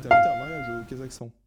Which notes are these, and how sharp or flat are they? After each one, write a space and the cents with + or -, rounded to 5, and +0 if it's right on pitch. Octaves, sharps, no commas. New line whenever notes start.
F5 -10